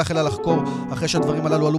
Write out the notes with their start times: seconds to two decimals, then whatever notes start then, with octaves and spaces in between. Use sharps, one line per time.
0.14 F#4
0.27 G#4
0.38 A4
0.49 C#3 F#3 B3 G#4 B4
1.16 E3 B3 D4 F#4 A4
1.49 E4 G#4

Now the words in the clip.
החלה לחקור אחרי שהדברים הללו עלו